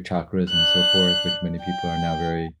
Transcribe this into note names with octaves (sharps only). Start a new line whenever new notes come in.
D4 F#6
G5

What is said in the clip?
chakras, and so forth, which many people are now very